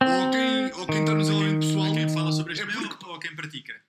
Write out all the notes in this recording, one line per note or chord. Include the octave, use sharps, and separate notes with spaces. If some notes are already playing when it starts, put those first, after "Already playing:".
C4
D#3